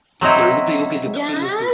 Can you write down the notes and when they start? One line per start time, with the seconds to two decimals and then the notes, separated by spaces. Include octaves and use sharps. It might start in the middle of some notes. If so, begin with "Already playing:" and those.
0.21 F#3 C4 D#4 E4